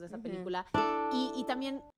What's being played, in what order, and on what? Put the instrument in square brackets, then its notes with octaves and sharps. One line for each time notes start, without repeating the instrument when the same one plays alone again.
[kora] D4 [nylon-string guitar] E4 A4